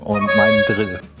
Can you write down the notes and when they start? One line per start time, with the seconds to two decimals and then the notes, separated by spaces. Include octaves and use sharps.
0.13 D#5
0.20 C#6
0.27 C#5